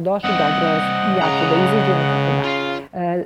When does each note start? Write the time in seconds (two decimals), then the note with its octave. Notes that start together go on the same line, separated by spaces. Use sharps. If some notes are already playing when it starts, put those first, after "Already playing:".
0.24 G2 C4 D#5 F#5
1.22 C#2 C#3 A#5
2.44 F4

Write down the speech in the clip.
došli, dobro, ja ću da izađem i tako dalje.